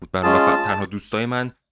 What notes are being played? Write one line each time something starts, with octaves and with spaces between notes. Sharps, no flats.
G#3 C#4 F4 G#4 A5